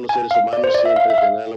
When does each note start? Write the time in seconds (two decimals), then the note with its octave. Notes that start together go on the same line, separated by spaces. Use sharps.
0.09 G#5
0.31 F5
0.53 D5
0.64 C5
0.74 D5
0.85 E5
0.96 F5
1.10 E5
1.18 F5